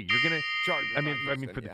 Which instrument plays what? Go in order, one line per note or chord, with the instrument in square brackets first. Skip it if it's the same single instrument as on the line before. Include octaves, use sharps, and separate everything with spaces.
[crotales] D#6 A#6 C7 D7 F7 G7